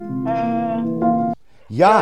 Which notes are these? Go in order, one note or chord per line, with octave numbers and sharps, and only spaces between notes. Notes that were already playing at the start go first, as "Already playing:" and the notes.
Already playing: G#3 F4
C3
E3
A#3
E3
A#3
E3
A#3
F4 F5
E3